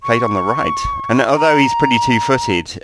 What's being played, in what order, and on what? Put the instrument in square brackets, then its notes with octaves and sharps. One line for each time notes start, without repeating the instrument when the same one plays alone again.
[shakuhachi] C#6
A#5